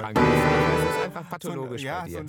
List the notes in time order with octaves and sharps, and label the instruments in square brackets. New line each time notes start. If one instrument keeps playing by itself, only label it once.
[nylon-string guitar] D#2 [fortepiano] B2 [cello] D3 G4 [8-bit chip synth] A4 B4